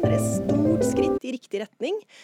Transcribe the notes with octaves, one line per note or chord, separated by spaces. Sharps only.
A2 D5
C4
G3
A2 D5
A2 C5
C4 B4
D4 G4